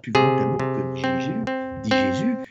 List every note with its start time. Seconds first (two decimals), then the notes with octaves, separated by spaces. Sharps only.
0.15 C3 G#4
0.59 C3
1.04 C4
1.47 C4
1.91 C4